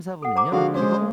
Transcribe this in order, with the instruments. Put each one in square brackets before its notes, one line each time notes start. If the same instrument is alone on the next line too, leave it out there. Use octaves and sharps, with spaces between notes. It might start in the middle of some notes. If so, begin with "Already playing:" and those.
[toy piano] A4 F#5
C5 A#5 D6
[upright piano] D3 F3 G#3 [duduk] F#4 [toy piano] A4 [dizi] F5
[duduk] G#3 [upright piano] C#4 [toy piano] F#4 [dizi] C5